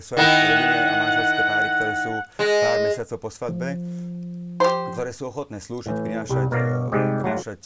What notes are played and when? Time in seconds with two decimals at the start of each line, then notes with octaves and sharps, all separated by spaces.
0.17 D#3 D#4 E4 F#5
2.39 G#3
3.49 F3
4.60 G4 C5
5.86 A2 E3
6.29 C2 G3
6.51 B2 A#4 C#5 D5 F5 A#5
6.92 G#2 C3 G3 G#3 G4 D5
7.24 F#3 G3 A3 D4 F4